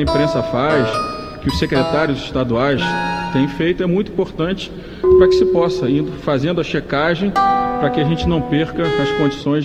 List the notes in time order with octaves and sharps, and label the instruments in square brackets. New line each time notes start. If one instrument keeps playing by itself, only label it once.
[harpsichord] E4
A2
D#5
B5
E3
[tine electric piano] F3 F#6 [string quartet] G#5 A#5 F6
[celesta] F#4
[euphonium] B3 [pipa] G4
[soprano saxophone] G#4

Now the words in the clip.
imprensa faz, que os secretários estaduais têm feito, é muito importante para que se possa, indo fazendo a checagem, para que a gente não perca as condições